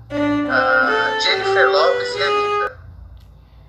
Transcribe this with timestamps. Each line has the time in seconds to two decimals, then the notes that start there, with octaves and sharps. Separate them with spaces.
0.11 D4
0.48 C4
0.85 A4
1.33 G4
1.77 B4
2.15 G#4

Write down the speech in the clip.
Uh, Jennifer Lopes e Anitta.